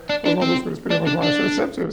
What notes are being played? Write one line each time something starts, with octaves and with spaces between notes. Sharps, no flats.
D4
D4
C4
D4
D4
D4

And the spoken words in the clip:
ta žmogus, kuris priima žmonės recepcijoje.